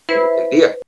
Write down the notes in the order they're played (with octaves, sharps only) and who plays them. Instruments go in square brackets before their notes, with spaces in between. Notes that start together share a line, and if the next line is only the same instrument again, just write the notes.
[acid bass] E4 [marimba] B4 C5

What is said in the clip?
el, el día.